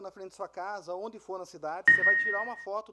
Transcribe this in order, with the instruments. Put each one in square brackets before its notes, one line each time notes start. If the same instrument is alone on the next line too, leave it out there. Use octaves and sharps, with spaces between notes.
[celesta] A#6